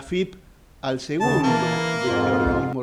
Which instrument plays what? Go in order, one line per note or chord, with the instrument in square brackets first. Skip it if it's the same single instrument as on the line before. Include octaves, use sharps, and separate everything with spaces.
[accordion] D#2 C#3 [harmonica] A5
[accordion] E3 [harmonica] A#3
[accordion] F2 G#2 F4